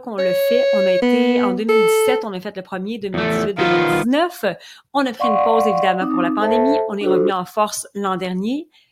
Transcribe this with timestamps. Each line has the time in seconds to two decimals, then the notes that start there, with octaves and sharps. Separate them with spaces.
0.19 C#5
1.02 B3
1.69 A4
3.14 E2 A3
3.58 D#3 B3 F4 C5
5.20 D5 F5 F#5 C6 C#6
6.00 C4 D#4 D6 D#6
6.41 A4 C5 E5 A5
7.01 D4 F4 F#4 A4 C5